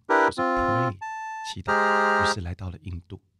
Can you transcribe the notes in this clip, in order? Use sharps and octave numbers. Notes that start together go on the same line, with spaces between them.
D4 E4 G4 A#4 B4
C4 F4
A5
G#3 G4 G#4 C5 A#5 F6